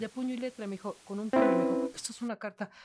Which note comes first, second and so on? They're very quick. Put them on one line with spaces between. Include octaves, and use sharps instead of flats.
C4 E4 C#4 B4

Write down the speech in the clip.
De puño y letra, me dijo, con un timbre, me dijo, esto es una carta.